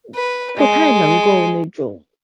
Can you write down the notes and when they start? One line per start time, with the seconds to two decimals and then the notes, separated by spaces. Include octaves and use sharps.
0.15 B4
0.57 G#3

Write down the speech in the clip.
不太能够那种，